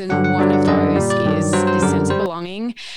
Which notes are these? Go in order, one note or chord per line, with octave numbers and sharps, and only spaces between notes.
G2 D3 F#3 F#5
F#5
G2 D3 F#3 D5
F#5
F#2 D3 G3 D#5
A#2 G3 D5
D5
G2 D#3 F#3
G2 F#3 C5
C5
F#2 D3 G3 A#4
G3 C5